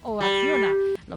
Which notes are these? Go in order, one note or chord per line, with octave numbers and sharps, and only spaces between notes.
G3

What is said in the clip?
o Acciona. Lo